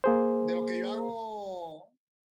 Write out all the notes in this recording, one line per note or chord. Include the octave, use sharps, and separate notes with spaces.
A#3 G#4 C5